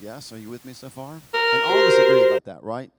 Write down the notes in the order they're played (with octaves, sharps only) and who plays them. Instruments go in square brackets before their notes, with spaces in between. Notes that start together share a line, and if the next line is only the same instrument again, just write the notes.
[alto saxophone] A#4
[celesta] F#4 G4 [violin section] C5